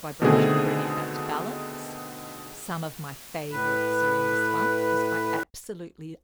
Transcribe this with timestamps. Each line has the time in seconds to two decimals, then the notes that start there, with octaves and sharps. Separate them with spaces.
0.22 B2 D3 D#3 A3 C4 G#4
3.51 A2 B4